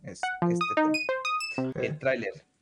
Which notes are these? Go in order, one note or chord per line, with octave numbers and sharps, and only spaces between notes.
F#5
F3
D#6
D#4
D#7
C5
D#6
E7
C3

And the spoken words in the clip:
es este tema. El tráiler,